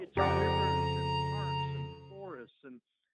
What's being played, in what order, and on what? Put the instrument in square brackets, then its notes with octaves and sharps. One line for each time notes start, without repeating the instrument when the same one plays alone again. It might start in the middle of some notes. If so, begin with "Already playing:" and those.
[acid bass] F2 [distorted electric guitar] C#3 [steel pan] G4 D5 F#5 [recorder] A#5